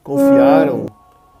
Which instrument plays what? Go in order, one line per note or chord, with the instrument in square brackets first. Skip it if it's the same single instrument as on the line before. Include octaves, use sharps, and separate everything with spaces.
[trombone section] C3 E3 G3 C#4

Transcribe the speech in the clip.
confiaram,